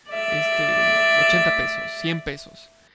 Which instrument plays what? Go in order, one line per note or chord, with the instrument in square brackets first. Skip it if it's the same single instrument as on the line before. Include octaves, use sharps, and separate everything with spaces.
[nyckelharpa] D5 E5